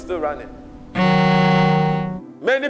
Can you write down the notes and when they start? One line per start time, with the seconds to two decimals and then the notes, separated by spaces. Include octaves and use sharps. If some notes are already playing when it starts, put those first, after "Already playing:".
0.96 D#3 F#3